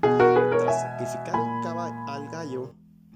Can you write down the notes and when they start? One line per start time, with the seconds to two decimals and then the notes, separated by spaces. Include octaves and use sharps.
0.03 B2 G#4
0.20 F#4 A#4
0.36 G#4 B4
0.52 A#4 C#5
0.68 E5 G#5
1.33 A#2 G#5 B5